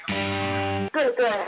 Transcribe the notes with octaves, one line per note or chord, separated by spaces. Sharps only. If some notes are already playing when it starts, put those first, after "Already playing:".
G2 G3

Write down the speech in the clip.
嗯，对对。